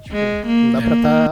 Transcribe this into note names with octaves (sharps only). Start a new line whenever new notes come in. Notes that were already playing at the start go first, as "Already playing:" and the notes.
G#3
A#3
A#3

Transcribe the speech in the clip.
Tipo, não dá É. pra estar.